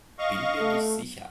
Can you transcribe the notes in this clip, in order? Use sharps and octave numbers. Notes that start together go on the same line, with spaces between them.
D#5 F5 C#6
A3